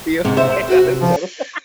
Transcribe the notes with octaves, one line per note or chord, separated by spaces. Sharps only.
G#2 C3
C5 E5
F#4
C3
C#3 F3